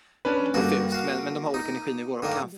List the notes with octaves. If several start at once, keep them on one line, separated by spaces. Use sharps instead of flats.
C#4 D4 B4
G2 D3 A#3 F#4
F#4 F5
D#4
D3 D#3 A#3